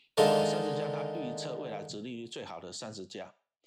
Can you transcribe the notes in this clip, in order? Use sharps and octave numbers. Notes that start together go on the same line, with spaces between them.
D3 D#3 G#3 F4 A4 A#4